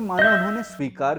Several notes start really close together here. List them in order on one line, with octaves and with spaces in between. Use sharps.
D#5 G6 E5 E6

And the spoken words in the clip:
मानो उन्होंने स्वीकार